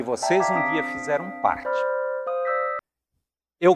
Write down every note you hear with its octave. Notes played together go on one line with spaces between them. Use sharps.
D5 E5 G5 A5 A#5
F5 A5 A#5 D6 G#6 B6
C4 D4 F5 D#6 B6 D7
C5 D5 B5 F6
C5 F5 D#6
D5 D#6 E6 G6 A#6 B6